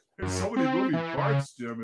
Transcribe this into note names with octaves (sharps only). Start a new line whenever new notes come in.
F#2
C4
E3
C#3